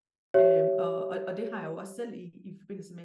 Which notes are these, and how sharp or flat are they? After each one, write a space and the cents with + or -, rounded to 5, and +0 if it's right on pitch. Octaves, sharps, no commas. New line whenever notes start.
G4 -30 C#5 +0 E5 +25